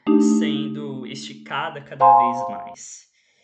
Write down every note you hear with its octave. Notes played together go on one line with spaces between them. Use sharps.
A3 D4 D#4 G4
C5 F5 G#5 A#5 C6